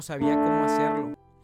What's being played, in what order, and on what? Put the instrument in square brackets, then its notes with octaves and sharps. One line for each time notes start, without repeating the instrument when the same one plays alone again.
[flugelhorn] A3 [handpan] D4